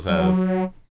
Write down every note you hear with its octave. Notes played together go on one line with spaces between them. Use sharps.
F#3